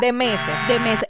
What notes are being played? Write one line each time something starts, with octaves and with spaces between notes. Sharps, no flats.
C3 D#3 A3 E5
F#5